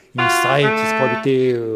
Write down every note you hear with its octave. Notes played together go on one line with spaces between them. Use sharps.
F4 F#4 F5
A3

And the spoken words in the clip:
insights, pode ter